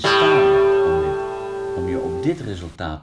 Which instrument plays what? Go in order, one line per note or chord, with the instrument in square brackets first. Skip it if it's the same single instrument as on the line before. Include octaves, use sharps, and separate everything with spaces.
[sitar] A2 G3